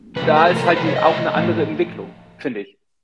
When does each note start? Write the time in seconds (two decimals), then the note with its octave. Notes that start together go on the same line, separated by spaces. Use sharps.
0.16 C3 F3 A3 B4
0.36 A#4
0.46 C3 F3 A3 A4
0.56 A#4
0.66 B4
0.76 C3 F3 A3 C5
0.86 C#5
0.96 D#5
1.06 C3 F3 A3
1.36 A2 F3 A3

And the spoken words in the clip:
da ist halt die, auch eine andere Entwicklung, finde ich.